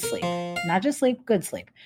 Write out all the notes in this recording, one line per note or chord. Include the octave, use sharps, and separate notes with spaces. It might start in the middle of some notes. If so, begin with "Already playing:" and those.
A#4
F3
F5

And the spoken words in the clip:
sleep not just sleep, good sleep.